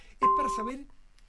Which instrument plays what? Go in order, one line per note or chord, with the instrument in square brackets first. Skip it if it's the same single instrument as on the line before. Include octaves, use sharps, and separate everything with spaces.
[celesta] G4 C6